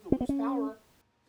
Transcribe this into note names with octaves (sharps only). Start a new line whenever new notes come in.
C4
B3
C#4